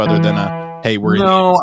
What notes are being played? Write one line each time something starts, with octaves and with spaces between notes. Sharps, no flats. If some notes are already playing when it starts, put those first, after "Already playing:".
E3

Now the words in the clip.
other than a hey, we're no?